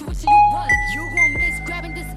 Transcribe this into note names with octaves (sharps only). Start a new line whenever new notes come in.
G#5
B6
C7